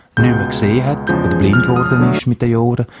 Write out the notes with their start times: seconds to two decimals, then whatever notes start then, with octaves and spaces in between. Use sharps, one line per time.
0.17 C#2 B2 G#3 G6
1.07 E2 C#3 F3 G#3 G6
1.53 F6
1.76 D#6
1.99 D3 F#3 A3